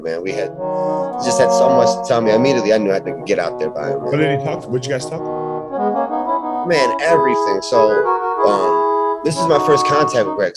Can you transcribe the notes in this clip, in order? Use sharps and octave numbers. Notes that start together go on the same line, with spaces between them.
C#3 E3
D#3 F#3
D#4
C#4
B3
F#3 A#3
E3
D#3 F#3
F#3
C#3 E3
C#3 E3
B2 D#3
C#3
B2
B2
C#3
B2
C#3
C#3
B2 D#3
B2
C#3
B2 D#3
B2 D#3
C#4
G#3 B3
A#3 C#4
B3 D#4
C#4 E4
B3 D#4
C#4 E4
E4 G#4
E4 G#4
G#4 B4
F#4 A#4
F#4 A#4
E4 G#4
F#4 A#4
E4 G#4
C#4 E4
D#4 F#4
D#4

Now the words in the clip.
Man, we had he just had so much to tell me. Immediately, I knew I had to get out there by him. Man. What did he talk? What'd you guys talk about? man, everything. So um, this is my first contact with Greg.